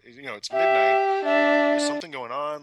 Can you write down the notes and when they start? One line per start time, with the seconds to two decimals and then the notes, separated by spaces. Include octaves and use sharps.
0.53 G4 E5
1.25 D4 E5